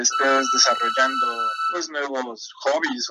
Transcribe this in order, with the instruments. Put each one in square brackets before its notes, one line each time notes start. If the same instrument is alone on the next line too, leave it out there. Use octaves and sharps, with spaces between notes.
[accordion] E6 F#6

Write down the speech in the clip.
estés desarrollando, pues, nuevos hobbies